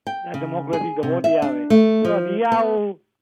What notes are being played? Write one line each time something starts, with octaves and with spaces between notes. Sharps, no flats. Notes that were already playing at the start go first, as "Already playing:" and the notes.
G5
C#3
G#4
C3
E5
D4
A3
F3
B3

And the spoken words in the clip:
ဒီမိုကရေစီသဘောတရားပဲဆိုတော့ဒီဟာကို